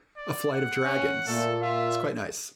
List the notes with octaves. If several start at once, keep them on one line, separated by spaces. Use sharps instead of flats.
D5
F#5
C#4
A#2 A3 A4
F4 E5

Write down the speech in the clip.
A flight of dragons. It's quite nice.